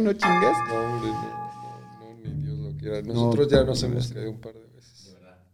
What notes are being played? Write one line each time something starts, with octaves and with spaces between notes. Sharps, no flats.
G#5 D6 A6 C7
G#1 D#2 D3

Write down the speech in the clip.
no chingues. No, hombre, no, no, no, ni Dios lo quiera. Nosotros ya nos hemos caído un par de veces.